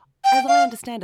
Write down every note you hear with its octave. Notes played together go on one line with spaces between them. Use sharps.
G5
F5